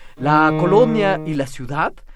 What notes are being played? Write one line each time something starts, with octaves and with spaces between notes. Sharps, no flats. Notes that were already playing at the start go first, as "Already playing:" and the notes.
D#3